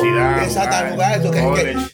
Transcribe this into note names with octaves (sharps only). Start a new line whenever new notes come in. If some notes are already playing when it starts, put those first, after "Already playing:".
Already playing: C3 F4
D2
G#3
G#3
C3
E3
D2
D2
C4